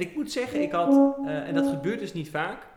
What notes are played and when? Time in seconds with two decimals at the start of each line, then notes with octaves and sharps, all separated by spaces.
0.53 D4
0.86 C#4
1.50 C#4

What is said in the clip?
ik moet zeggen, ik had, en dat gebeurt dus niet vaak,